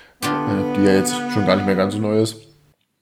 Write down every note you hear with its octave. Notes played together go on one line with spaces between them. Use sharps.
D3 B3 F4 G4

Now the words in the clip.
äh, die ja jetzt schon gar nicht mehr ganz so neu ist.